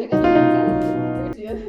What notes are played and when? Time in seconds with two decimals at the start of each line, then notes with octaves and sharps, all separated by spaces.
0.12 F#3 D#4
0.24 F4
0.35 B2 D#4
0.67 F#3
0.95 B2